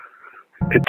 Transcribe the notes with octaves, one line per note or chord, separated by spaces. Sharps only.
C#3 F3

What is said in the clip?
It